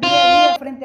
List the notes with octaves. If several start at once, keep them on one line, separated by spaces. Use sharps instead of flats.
F4